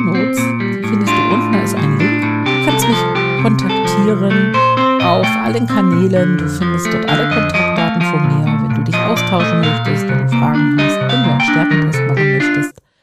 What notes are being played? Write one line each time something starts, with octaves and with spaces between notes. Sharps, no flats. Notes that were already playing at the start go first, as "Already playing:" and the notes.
Already playing: A#2
C4
A#2
G3
A2
D4 F4
A2
G3
A2
D4
A2
C3 G4
C2 A4
A#4
F3 A4
C2 G4
C3
C2
A4
F3
C2
A3 A4
A#2 C5
C4 C5
A#2 D#5
A3 G5
A#2
C4
A#2
D3
F2
F3
A3
D3 F5
F2 D#5
F3 D#5
A3 F5
F3 F5
A#2
A3
A#2
F3 D#5
A#2 D5
A3 D#5
A#2 F5
G3
C3
A#3
D4
G3 D#5
C3
F5
A#3
G5
D4
D#3 A#4
C3 A4
G3 G4
D4 F4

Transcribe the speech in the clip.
Notes. Die findest du unten, da ist ein Link. Du kannst mich kontaktieren auf allen Kanälen. Du findest dort alle Kontaktdaten von mir, wenn du dich austauschen möchtest, wenn du Fragen hast, wenn du einen Stärkentest machen möchtest.